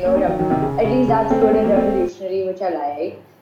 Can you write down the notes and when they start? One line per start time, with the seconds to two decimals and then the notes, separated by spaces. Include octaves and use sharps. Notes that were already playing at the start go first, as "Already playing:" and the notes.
0.05 A#3 C#4
0.16 C4 D#4
0.27 D#3 F#3
0.39 D#3 F#3
0.50 C3 D#3
0.62 C#3
0.84 C#3
1.08 C#3
1.30 A3 C4
1.42 A3 C4
1.53 A3 C4
1.64 F#3 A#3
1.76 A3 C4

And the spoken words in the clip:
know, at least that's good and revolutionary, which I like.